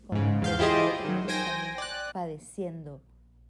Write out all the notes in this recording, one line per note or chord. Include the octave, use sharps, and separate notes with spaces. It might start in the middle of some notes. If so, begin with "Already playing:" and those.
G#2 C#3
E2 F5 G6
E4 F4 G4 G#4 C5 D#5
D#3 F#3
C5 G5 G#5 A#6
D5 F#6